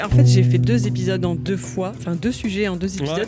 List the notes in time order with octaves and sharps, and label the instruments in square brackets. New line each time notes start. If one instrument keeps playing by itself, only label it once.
[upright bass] B2 D3